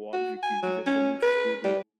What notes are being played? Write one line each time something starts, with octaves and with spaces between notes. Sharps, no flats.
F#4
G#5
F#3
C#4
B4
G3